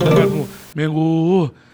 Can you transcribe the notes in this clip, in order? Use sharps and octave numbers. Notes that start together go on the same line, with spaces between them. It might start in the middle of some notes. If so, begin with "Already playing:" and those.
F3
D#3
D4
G3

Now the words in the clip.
engano, era com Mengo,